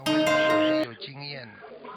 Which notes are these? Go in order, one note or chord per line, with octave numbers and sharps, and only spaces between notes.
D#4
C5 F5
A#5